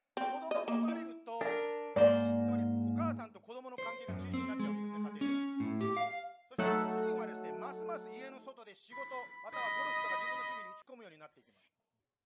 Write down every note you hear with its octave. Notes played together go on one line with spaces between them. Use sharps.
C4
D#5
A#3
E4
D4 A#4
G#2 A#3 C5 D5
C5
F#2
C4
G#3
C#4
A2
G4
F5
F#3 A3 D#4 A4 F#5
B5
D#5 B5